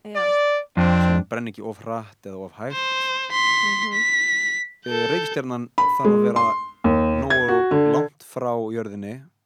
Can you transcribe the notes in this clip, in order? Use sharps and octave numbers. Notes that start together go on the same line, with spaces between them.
D5
F2 C4 D4
C5
C6 B6
B6
A4 G6
B5
G#3
C6
D#2
G#6
F#4
D3